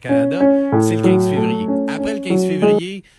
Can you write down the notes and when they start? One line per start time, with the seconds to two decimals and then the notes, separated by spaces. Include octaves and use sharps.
0.09 C#4
0.40 C#4
0.72 A2
1.04 F#3
1.36 A3
1.68 C#4
1.98 C#4
2.30 F#3
2.62 G#3